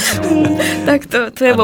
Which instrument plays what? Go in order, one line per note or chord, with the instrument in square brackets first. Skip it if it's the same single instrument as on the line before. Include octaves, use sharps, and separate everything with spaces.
[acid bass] G2 [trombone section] F3 F4 [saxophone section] D#4